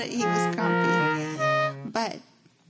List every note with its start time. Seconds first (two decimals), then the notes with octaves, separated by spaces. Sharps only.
0.21 F3 G#4
0.60 F3 A#4
1.00 D#3
1.39 C#3 D#5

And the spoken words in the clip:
it, he was grumpy. But